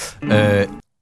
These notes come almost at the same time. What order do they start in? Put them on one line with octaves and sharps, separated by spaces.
D3 G#3 A#2